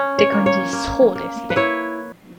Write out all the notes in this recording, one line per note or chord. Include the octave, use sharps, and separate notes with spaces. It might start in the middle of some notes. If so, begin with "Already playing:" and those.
Already playing: C#4
C#5
A#3
C#5
A#3
A#3
B4
E4 C#5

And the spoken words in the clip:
て感じ。そうですね。